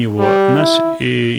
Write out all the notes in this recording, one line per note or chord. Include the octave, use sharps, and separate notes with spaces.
G3
E4